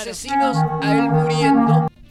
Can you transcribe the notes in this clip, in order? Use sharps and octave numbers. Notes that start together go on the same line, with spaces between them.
C#4
A#3
D#3
D#3
C#4
A#3
D#3
D#3
C#4
A#3
D#3